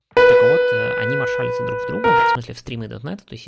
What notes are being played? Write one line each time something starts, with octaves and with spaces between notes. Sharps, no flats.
B4
A#4